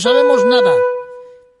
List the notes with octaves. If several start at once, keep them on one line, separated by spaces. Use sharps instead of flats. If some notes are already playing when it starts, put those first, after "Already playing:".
B4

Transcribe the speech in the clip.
sabemos nada.